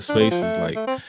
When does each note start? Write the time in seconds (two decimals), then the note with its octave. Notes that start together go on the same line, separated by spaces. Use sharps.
0.09 D4
0.20 C4
0.31 F3
0.42 A3
0.76 A3
0.87 C4